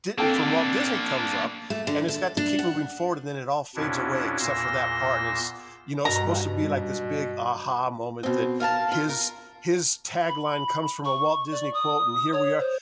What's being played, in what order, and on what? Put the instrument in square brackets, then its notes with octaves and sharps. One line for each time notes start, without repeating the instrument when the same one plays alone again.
[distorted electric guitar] A#3 D4 [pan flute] C4 [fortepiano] A4 G5
[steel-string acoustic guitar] A3
D3
A4
D4
F#5
[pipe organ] F2 B2 C#4 D4 E4
E2 A#2 C6 E6 A#6
[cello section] G2 [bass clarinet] B2 [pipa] A#5
[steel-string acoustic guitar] B2 C4
A#4 F5 G#5 A5
F4
A#4
[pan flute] B5
C#6
D5
D#6
C#5
C5